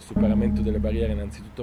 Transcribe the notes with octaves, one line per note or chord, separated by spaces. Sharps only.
D1 G#3 A3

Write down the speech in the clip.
superamento delle barriere innanzitutto